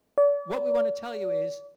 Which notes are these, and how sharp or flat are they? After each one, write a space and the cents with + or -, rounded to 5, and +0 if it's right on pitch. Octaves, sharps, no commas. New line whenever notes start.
D5 -40